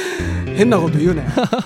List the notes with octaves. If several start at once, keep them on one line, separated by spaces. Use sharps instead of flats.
F2
C3
D#3 F3 G3
A#1 A#2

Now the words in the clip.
変なこと言うなよ。